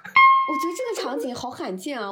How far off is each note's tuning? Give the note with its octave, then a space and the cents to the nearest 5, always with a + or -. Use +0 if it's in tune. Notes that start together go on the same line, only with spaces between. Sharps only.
C6 +40